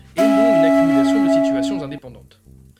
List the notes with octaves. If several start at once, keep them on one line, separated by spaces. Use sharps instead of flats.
C#4 E5